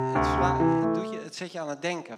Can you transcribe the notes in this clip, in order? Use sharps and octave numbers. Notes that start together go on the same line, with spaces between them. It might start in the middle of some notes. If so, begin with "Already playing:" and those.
Already playing: C3
D2
C3
E3
A3